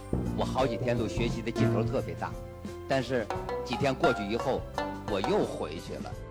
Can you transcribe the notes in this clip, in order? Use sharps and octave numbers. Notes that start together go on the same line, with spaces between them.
B1
A#1
A#2
B2
F2
F1
A#2 A3 F4
F#3
B3
G#4
F5
C#5
D4
F3
F#3